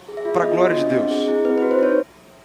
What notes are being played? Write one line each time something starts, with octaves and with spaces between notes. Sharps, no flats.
G#4
E5
F4
B3 D#5
F#4
D4
C4
G#4
E4
C4 B4
F#4 B4
C5
D#4 C#5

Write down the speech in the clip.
para a glória de Deus.